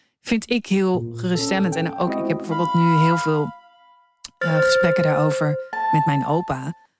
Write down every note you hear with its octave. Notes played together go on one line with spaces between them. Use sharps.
A#2
C#4 A4
G5
G#3 C4 E4 F#4 D#5
F5 B5
C5 F6 A6
A5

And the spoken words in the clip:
Vind ik heel geruststellend. En ook, ik heb bijvoorbeeld nu heel veel eh, gesprekken daarover met mijn opa.